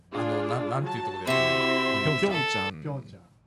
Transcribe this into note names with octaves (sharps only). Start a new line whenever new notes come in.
D4 F4 G#4
F#3 A5
C3 C4 E4 F#4 E5 C6
A4